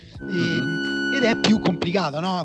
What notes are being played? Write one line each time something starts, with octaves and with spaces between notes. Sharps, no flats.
C#2 F#6